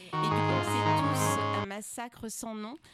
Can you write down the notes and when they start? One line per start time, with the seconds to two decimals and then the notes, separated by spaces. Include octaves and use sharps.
0.13 D#3 F#4
0.31 G#2 G#4
0.48 G#3 F4
0.66 G#2 D#4
0.85 D#3 D#4
0.99 G#2 C#4
1.12 C4
1.21 G#3
1.26 C#4
1.39 G#2